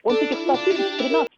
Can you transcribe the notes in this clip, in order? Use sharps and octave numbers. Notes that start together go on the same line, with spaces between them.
D4 A4
E4
F4
D4
E4 F4
D4 G4
E4
A#4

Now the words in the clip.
он с этих 100 тысяч 13